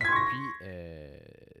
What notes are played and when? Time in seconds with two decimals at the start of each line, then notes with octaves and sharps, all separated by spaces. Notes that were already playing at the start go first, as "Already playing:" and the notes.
0.01 B6
0.05 G#6
0.08 C6
0.12 C#6
0.16 A#6